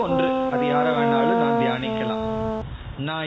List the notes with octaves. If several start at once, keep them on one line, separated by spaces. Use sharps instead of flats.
C4
B3
A#3
A3